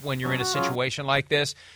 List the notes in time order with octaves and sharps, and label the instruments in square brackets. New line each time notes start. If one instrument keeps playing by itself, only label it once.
[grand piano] B2 F#3 C#4
[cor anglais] F#4
[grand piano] F#3 C#4 G#4 C#5 [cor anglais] F4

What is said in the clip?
when you're in a situation like this.